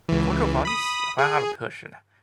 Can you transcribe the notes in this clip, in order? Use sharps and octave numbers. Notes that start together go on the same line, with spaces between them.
C#2 E3
B5 D#6
G#4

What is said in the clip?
同治皇帝喜欢阿鲁特氏呢，